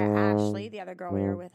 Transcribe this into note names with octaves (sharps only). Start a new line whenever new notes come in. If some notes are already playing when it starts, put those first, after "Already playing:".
Already playing: G#2
G2